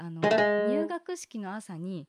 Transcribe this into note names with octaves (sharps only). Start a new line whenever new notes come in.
G#3
A3
G#3